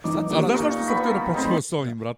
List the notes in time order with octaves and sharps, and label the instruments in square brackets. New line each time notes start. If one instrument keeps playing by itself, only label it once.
[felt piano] E3 D#4 D6
A#3 D4 G4
[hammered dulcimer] A#2 D#4 C#6
B3 B5 C#6
G3
[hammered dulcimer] G3 D#4 C5 [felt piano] A3 C4 D#5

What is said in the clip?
sad se A znaš zašto sam htio da počnemo s ovim, brate?